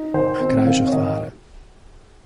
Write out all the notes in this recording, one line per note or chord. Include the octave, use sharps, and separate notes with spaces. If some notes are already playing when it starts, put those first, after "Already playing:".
Already playing: D#4
D#3 C5
C4
D#3 F5
C#5
D#3 D#5